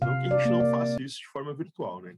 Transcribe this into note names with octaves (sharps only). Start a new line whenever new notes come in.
C3 F5
D5
A#3
D5